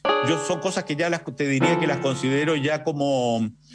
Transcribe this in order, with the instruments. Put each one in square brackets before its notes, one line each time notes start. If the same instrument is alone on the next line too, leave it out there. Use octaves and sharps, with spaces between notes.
[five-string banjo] D4 G#4 [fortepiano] C#5
[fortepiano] E3 F3 A4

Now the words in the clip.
yo son cosas que ya las, te diría que las considero ya como,